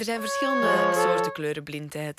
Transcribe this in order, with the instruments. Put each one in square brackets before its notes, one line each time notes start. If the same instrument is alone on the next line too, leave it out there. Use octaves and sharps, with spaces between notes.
[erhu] C#5
[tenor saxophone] F3 [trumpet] G#3
[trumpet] A4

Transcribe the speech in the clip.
Er zijn verschillende soorten kleurenblindheid.